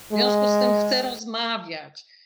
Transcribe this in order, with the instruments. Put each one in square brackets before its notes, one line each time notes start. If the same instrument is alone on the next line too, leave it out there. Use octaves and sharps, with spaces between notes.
[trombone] G#3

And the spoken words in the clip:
W związku z tym chce rozmawiać.